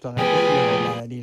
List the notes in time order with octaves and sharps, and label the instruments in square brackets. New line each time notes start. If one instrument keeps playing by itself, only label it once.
[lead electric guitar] F3 G4 [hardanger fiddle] B3 G#5 [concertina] G#4 [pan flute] G5